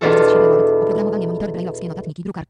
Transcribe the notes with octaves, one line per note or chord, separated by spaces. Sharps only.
E2 B2 D4 F4 A4